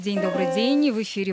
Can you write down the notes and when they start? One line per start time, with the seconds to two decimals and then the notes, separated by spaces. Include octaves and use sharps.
0.16 D#4
0.25 C#5
0.34 C4